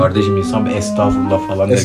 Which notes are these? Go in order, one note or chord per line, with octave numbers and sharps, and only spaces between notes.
G4
B3
G#3
C4
D#4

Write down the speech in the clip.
Kardeşim insan bir estağfurullah falan der gözünüz.